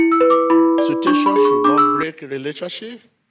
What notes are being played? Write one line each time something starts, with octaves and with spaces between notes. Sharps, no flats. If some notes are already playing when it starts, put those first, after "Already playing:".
Already playing: E4 C#7
E6
B4
D6
E4 B5
D5
D4 C#6
B5
G#4
C#6
D4 D6
E6